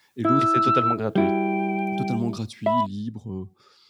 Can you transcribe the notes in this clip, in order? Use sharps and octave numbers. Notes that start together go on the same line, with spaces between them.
E4 E6
G3 E4 F#4 G5
E5 B5